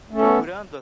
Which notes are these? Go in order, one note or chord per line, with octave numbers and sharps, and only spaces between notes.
A3 B3 C#4 A4